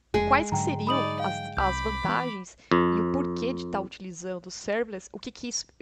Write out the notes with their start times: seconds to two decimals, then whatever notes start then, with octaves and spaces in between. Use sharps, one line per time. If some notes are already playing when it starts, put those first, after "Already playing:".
0.14 F1 G#3 G#4
0.52 G#2 D3 F#3 G5 A#5
0.87 D#4 D5 B5 D#6 F#7
1.19 F5 G5
1.57 C2 B5 D6 G6
2.04 E3 B3
2.71 F2